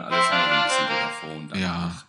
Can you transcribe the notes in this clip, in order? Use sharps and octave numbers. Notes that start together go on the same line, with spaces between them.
C4 E4
D4 F4
D4 F4
C4
A#3